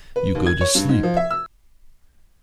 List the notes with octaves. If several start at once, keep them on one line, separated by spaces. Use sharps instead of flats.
B4
D#2
G#6
C#5
G2
G#2
F3
E5
E6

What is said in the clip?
you go to sleep.